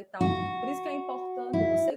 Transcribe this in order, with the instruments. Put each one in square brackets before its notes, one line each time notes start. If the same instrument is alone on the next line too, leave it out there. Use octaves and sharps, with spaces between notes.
[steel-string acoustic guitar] F#4
E4